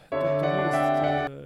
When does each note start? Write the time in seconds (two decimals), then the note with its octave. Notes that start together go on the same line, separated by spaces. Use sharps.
0.12 D3 C#5 E5
0.43 D5 F#5
0.59 D4
0.73 E5 G5
0.99 G5
1.04 D5 F#5